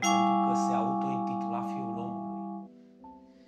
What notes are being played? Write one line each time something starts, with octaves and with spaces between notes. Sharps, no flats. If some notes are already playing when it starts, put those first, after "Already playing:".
G3 E4 F5 G#5 C#6 D6